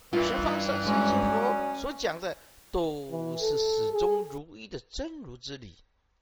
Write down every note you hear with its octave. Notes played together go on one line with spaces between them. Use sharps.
G2 D#3 E3 F4
F#2 G#3 C#4 D5
E3
A4
G#4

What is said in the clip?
十方三世一切佛所讲的都是始终如一的真如之理，